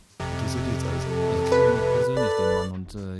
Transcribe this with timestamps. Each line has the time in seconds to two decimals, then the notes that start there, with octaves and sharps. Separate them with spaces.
0.20 F2 C3
1.08 A4
1.52 B4
2.17 A4 D5